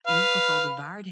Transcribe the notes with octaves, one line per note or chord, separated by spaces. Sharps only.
B4 F5